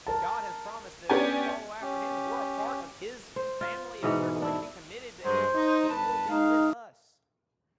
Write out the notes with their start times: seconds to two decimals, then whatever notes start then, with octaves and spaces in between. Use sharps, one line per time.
0.07 A#4 A5
1.10 B3 C#4 D4 G4 D5 G#5
1.81 C#4 G4
3.36 C5
3.61 F4
4.03 G#2 B2 E3 B3
4.42 D4 E4
5.24 G2 F#3 G#3 C5
5.54 D#4
5.89 G1 B4 A5
6.29 G#3 D#4 F5